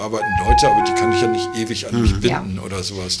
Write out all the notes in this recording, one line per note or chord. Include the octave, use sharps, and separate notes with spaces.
G#5
F4 F#5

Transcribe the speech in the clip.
arbeiten Leute, aber die kann ich ja nicht ewig an mich binden oder sowas.